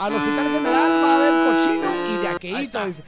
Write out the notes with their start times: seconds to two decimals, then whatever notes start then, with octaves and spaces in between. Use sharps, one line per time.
0.08 D3
0.65 E3
1.81 D3 F3